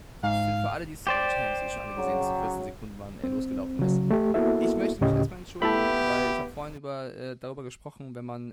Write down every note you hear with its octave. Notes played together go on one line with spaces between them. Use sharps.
G#2 F5
G4 C5 D5
C#3 F#3
C4
C#3 F#3
A3 G4
A#3 B3 E4 F#4 A4 E5
D2 A2 C#3 C#4 G4 D#5
A3 B3 E4 G4 A4 E5 B5